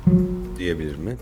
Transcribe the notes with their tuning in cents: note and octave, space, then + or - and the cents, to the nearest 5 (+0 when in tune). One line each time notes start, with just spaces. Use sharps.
F#3 -35